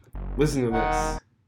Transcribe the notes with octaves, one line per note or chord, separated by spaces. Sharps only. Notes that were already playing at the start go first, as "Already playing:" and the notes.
F#1
E1 D#3 F#5